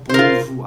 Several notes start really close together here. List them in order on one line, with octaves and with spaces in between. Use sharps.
C5 A#4 F4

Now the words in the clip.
povo